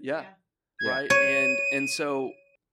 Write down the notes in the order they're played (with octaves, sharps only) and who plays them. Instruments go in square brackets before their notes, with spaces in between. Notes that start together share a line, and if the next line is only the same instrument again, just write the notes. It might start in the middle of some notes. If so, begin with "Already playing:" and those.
[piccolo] G#6
[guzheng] C#5 [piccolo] D#7